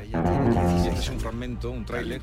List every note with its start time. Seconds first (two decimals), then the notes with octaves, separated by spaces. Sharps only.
0.14 E2
0.24 F2
0.35 C#3
0.45 A#2
0.56 F2